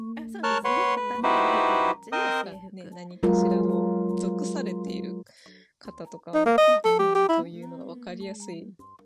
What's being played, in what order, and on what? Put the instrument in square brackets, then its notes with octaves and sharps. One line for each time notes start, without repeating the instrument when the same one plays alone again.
[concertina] A#4 C#5 A5 F6 F#6
B4 C#5 F#5 C6
B4
D#4 E4 F#4 G4 B4 C5
C4 A#4 C5 D#5 D#6
[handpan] F#3 G#3 F4 A#4
[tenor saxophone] D#4
A#3
D#5
A4
G4
G4
E4